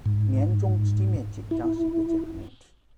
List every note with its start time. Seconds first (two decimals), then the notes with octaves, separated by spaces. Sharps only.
0.06 G#2
1.51 E4